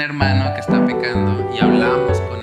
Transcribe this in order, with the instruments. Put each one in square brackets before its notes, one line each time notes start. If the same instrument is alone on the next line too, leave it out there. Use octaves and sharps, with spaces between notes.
[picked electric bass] G2 [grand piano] E5 G5
[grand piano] D5 F#5
[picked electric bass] E3 G3 B3 [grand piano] G4 B4
[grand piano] F#4 A4
[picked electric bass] G2 [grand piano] G4
[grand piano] G4
[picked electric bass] E3 G3 B3 [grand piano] F#4 A4
[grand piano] C#5
G4 B4
[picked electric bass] F#2 [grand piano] A4 C#5